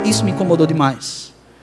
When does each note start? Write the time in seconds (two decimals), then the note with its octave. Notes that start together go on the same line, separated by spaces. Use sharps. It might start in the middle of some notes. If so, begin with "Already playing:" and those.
Already playing: G#3 C#4 E4 G4 A#4
0.10 A2
0.30 C#3
0.51 C#3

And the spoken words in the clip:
Isso me incomodou demais.